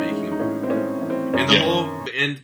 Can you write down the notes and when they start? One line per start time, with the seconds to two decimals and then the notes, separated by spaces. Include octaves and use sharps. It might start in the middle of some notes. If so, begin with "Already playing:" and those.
Already playing: A2 E3 C#4 D#4
0.09 G#3
0.32 D#4
0.40 A2 C#4
0.63 C4
0.70 A2 C#4
0.77 C4
1.02 E3
1.10 C4
1.33 F#2 C#4
1.64 D#3